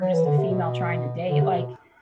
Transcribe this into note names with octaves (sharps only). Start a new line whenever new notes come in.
F#3
E3
D3
C3
B2
D3
C3
B2